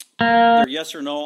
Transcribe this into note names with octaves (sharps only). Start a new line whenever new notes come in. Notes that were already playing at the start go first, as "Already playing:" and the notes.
A#3